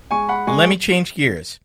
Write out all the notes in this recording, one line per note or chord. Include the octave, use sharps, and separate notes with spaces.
G#3 G#5 C#6
F#5 B5
G#3 G#5 C#6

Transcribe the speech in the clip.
Let me change gears.